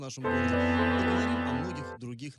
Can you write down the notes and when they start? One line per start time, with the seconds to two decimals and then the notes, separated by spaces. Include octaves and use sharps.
0.24 F2 E3 B3 A4 C5
0.52 B4 D5
0.79 A4 C5
0.97 G4
1.06 F4 A4